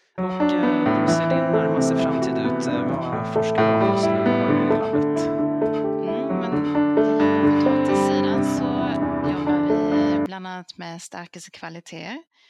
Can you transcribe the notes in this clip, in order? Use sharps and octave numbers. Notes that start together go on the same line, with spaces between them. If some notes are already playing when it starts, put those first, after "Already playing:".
F#3
D4
B3
A2
E3
C4
A3
C3
E3
F#4
B3
G2
E3
A2
A3
A2
G3
E4
B3
D3
A3
D3
E4
D3
A3
G4
E4
F#3
D3
D4
A3
G2
D3
C4
G3
G2
C3
E2
E3
E2
D3
D4
A3
G2